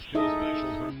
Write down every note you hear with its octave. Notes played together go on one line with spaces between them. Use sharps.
D#4 G#4 A4 D#5 E5